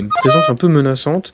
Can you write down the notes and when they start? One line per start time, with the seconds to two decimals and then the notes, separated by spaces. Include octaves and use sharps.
0.11 D#6
0.16 F5
0.22 C6
0.27 D#5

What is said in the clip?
une présence un peu menaçante.